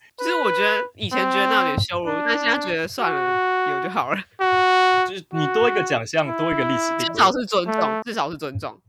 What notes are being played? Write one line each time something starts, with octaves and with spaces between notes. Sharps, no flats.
B4
C4
D4
F#4
F#4
F#4
E4
A3